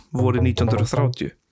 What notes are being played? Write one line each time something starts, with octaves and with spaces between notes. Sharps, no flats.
G#2
F#2
F#2
A2
G#2
B2